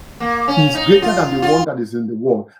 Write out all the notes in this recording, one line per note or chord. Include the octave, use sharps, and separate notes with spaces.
A#3
C#4
D#4
F4
F4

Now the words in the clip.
Is greater than the one that is in the world.